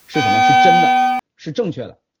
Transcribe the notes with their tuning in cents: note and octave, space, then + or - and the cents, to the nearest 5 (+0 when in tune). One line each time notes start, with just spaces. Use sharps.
B3 +0 G5 -40